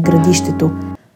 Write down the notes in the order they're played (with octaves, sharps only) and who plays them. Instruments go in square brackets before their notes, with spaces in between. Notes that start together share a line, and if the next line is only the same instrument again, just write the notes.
[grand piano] F#2 D#3 G#3 [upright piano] C#4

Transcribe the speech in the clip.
Градището.